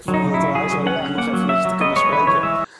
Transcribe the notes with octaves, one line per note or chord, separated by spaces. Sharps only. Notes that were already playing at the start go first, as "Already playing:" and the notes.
F#3
D#4
C#3
E4
C#3
F#3 G#4
F#3
C#4 F#5
C#4
A#3 F#5
F#3
F#3 E5
F#3
B3 D#5
G#3 C#5
E3 B4
E3 C#5
G#3 E5